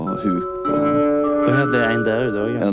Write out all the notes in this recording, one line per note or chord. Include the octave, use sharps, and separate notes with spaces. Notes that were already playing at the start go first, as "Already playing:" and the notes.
F#4 C#5 E6
F#4 C#5
D4 A4 D5 E6
D4 A4 D5
D4 G#4 D5 D6
D6
E6
D4 G#4 D5 F#6
G#4 D5
G#4 D5 D6
D4 F#4 C#5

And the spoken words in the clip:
Huk på ja, det er en der ute òg, Ja, ja.